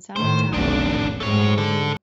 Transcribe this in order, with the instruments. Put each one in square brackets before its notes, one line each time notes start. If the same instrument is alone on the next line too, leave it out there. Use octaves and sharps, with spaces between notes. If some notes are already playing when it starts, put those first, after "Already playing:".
[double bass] A2 D#3 [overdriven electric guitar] C5
[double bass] F1 B1 [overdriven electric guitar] D#3 D4
[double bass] A1
[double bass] G#2 [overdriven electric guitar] A3 C#5
[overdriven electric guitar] A4 D5